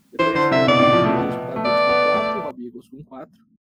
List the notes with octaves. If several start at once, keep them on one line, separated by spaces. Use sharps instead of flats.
E3 C5
D3 C5
C3 E5
B2 D5
A2
F3
A3
B3
A3
B3 D5
B3
A3